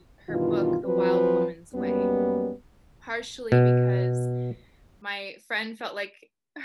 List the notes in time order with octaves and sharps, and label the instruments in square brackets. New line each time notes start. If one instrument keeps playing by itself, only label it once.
[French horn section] G2 B2 D#3 E3 F4
F3 F#3 C4 F#4 B4
F#2 G3 A#3 B3 C#4 B4
[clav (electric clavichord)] B2